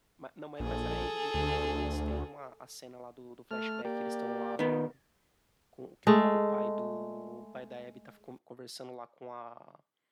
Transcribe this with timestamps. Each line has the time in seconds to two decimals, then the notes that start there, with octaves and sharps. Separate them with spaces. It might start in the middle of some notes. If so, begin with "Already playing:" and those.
0.60 A#1 G#4 A4
1.34 D2
3.51 A3 F6
3.85 A#3 G4 D5
4.59 D#3 B3
6.07 G#3 A3